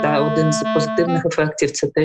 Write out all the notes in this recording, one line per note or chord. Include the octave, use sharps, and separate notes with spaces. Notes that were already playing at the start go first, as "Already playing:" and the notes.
Already playing: A3
A3
A3
C4